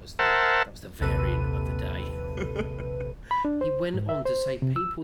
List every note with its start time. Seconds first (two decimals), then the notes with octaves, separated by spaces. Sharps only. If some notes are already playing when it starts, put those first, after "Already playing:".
0.19 A#4 C5 E5 F#5 A5
1.00 A#1 D#2 C3 A4 B4 D#7
3.31 B5
3.45 D4
3.61 C5
3.94 G#2
4.09 E5
4.25 C5
4.62 C3
4.76 E6